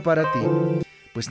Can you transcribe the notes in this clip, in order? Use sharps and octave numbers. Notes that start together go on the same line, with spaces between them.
C5 D#5
D3 E3 F3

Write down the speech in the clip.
para ti, pues